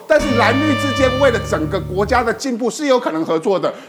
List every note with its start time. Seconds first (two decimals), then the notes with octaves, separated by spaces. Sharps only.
0.19 A1 G#2 D#4 C#5 D5
0.98 D2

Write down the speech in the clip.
但是蓝绿之间为了整个国家的进步是有可能合作的。